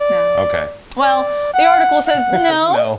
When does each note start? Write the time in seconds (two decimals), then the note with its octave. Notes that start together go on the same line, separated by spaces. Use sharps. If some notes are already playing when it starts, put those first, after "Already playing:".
Already playing: D5
1.02 D5
1.54 F#5
2.07 F#5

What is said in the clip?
no. Okay. Well, the article says no, No.